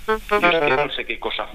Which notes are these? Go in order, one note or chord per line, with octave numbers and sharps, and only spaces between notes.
A3
G#3
F3
E3
D3
C3
D3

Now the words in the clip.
yo es que ya no sé qué cosas